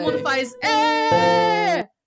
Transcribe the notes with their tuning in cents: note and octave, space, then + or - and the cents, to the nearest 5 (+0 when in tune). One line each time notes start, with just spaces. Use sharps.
B4 +20
D#4 -45
F3 +0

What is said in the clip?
mundo faz. É!